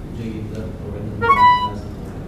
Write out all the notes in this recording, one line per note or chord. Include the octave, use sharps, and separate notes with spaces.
A#4
C#6
B5